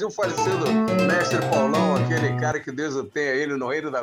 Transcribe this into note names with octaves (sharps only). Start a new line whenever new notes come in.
C3 B4
A4
C3
G4
A3 F#4
F#3
C5
C3 D#5
E5
C3 E5
F#5
A3 E5
F#3 D#5
B2
B2